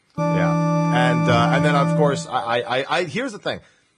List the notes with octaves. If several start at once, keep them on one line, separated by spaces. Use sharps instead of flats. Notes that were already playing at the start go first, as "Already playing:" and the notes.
E3 D4 D5 D6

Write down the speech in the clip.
Yeah, and uh, and then of course, I, I, I here's the thing.